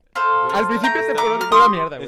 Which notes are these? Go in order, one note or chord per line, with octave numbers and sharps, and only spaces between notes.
F4 A4 C5
F4
A3 G5 A#5
A3 A#5 D6
F6
G4 C6 D#6